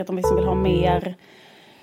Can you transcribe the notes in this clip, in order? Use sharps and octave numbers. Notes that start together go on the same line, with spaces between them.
D2 A4 B4
C3
D#3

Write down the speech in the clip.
Att de liksom vill ha mer